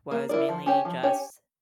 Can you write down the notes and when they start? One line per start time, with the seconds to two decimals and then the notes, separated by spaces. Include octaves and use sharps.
0.11 A#3
0.29 E4 A#4 D5
0.49 F3
0.66 C#4 G4 C#5
0.85 F3
1.03 C#4 G4 C#5